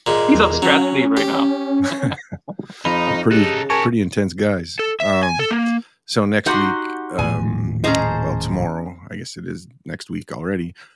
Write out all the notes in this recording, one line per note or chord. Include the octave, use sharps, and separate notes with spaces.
A#2 G#3
E2
F#3 C#4
G4
F2 D#4 B5
C#3 D#4 G4 A4 F#6
F#4 G4 A#4 G#5 A5 C#6
A4
E5
G#5
A4
A#3
D#4 F#4 G4 F#5 C6
D#1 A2 F3 G#5
C#4 G#4 C5 D#5 A5 A#5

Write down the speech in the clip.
He's on stress leave right now. We're pretty pretty intense guys. Um, so next week, um, well, tomorrow, I guess it is next week already